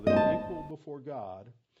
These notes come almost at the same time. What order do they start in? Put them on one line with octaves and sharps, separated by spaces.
D#5 C5 G#5 A5